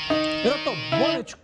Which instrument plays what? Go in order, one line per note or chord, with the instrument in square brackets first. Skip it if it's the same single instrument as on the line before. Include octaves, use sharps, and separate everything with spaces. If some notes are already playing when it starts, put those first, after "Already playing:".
Already playing: [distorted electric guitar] D#3
[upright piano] D#4
[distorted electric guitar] D3 [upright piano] E4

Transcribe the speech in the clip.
Heroto, boa noite.